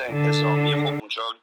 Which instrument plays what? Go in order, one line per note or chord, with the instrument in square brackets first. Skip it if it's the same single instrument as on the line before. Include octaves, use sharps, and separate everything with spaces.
[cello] D3